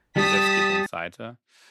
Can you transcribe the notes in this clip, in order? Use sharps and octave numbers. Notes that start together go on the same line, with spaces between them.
G3 A5 D#6 B6